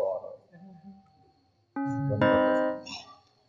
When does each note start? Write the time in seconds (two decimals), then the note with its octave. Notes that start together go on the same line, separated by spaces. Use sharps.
1.76 C#4
2.21 C4 D#4 C5 D#5 B5